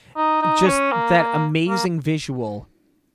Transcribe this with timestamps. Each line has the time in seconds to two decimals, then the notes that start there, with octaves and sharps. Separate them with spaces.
0.16 D#4
0.42 D#4
0.67 C#4
0.92 A#3
1.18 A#3
1.68 A#3